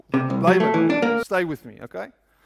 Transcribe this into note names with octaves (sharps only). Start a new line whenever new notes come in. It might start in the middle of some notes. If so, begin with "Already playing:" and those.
C3
C2
F#3
A3
E3
D4
A#3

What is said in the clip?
bly by my. Stay with me, okay?